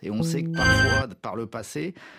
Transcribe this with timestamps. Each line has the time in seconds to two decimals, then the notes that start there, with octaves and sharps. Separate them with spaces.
0.20 E3
0.58 G#1 D#2 C4 G6